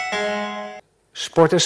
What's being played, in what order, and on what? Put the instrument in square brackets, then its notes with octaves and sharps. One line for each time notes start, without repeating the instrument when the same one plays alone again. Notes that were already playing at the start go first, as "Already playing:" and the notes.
Already playing: [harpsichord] E5 F#5
G#3